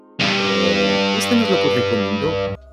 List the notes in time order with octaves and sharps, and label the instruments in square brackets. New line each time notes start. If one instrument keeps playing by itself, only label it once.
[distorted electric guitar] C2 G2